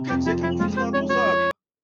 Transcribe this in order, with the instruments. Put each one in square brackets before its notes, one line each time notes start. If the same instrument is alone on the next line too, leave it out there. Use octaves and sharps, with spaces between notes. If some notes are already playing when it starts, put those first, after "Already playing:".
Already playing: [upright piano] C3
[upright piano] F2 [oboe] G4
[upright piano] F3 [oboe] E4
[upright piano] F2 [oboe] E4
[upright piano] G#3 [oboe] F4
[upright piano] F3 [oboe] C5
[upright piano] C#4 [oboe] C#5
[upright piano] F3 [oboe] C#5
[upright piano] F3